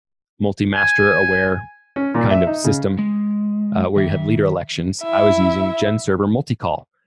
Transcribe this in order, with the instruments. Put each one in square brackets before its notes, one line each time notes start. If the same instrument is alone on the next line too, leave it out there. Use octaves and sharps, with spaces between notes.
[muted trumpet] G#5
[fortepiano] C#4
A#2
E5
D#4
C#3
[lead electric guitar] G#3
D#3 E5
[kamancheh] E4 E5